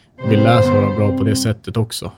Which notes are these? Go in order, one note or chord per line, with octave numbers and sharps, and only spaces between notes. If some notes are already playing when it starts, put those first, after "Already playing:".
C3 G3 B3 C5
G2 D3 F#3 B3
C3 G3 C4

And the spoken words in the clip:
vi läser varandra bra på det sättet också.